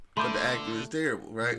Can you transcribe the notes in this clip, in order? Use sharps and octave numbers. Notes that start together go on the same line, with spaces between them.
D3 A3 B5 C6 D6 G6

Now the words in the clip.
but the acting is terrible, right?